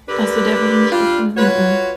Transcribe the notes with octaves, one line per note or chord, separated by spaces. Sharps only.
D3 D4 G4 A#4 B4
G3 D4 F4
F4 F#4 B4 C#5